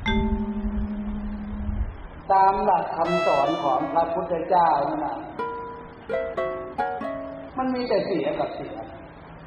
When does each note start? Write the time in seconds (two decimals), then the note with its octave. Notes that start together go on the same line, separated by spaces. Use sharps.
0.06 G#3 A3 G4
3.04 E5
3.45 D5
3.79 C#4
5.39 A#4 B5
6.09 A#4 C5 E5
6.37 F#4 C5 E5
6.78 A#4 C#5 F#5 G#5
7.01 C#4 D#5 E5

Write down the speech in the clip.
ตามหลักคำสอนของพระพุทธเจ้านะมันมีแต่เสียกับเสีย